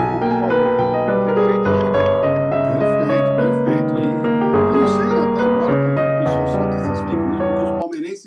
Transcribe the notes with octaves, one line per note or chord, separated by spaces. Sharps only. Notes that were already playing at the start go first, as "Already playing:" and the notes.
Already playing: B1 G#5
A#3 G5
G#5
G5
A#3 B4
G5
B1 G5
D#5
G3 B4
A#4
G3 G#4
G1 B4
G1 C#5
C#3 D#5
C#3 E5
G#3 D#5
D#5
C#3 C#5
A#3 B4
D#3
A#3
A#3
G4
G1 G#4
G#4
G3 G4
A#3 A#4
A#3 B4
C#3 C#5
C#5
C#3 D#5
E2
G3
G2
E3
E3 C#5